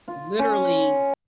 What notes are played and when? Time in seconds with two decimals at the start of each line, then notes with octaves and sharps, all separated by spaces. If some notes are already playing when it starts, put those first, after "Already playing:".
0.08 F4
0.39 C#4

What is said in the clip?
literally